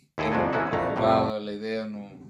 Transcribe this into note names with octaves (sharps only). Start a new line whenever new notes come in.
D#2 E4 G#4 A4
C2 F2 D#3 G#3 D4 D#4
E3 B3 C#4 D#4 E4 F#4
A#1 F2 A3 A#5
C2 F2 A2 G3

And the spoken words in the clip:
tiene un poco jugada la idea, no,